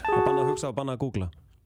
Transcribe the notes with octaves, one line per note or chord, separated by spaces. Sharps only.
F#4 G#4 A5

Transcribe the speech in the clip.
Að banna að hugsa og banna að googla.